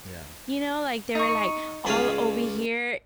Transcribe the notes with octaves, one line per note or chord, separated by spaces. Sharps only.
D#4 C#6
C#2 G#4 D5 F5 B5